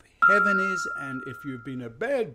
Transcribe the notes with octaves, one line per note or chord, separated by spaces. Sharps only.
E6 F6